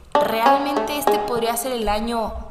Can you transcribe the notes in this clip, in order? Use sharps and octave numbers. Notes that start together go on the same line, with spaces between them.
D4
C#4
A3
G#3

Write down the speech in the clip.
¿realmente este podría ser el año